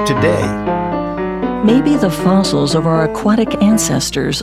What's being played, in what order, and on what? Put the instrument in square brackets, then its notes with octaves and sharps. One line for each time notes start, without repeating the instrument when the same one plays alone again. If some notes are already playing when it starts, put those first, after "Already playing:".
Already playing: [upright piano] G#3
G#2
G#2
F3
D4
F#3
B3
D#3
D4
F#3
D4
E3
A3
C3
D4
E3